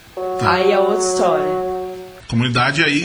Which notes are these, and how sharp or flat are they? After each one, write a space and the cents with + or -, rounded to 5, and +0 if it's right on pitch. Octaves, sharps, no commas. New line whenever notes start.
F#3 -5